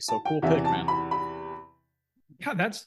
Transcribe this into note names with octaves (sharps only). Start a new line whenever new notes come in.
A5
G5
E2 C3 E3 E5
A5
B5
B5